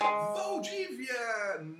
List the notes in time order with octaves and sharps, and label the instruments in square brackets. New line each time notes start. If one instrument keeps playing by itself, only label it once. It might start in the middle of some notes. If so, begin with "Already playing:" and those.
[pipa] G#3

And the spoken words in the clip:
Valdívia!